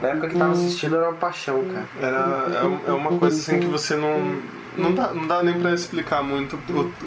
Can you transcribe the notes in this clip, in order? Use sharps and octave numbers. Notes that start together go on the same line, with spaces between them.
D#3
F3
F#3
F#3
F3
F3
F3
F#3
F3
F3
F3
D#3
F3
F#3
F#3
F3
F3